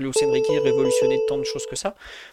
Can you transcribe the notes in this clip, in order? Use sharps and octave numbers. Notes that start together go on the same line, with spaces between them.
A4
A4
B4
A4
B4
A4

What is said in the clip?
Luis Enrique, révolutionné tant de choses que ça.